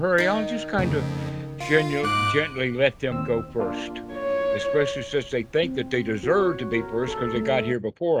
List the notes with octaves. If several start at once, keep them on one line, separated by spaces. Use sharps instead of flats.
D#3 D#4
F2 C#3 A3
F4
G#2 D6 F#6
D#2 C4 E6
A#3 D4 F4
C#5
C4
F#4
C#5
A#4
A4
A3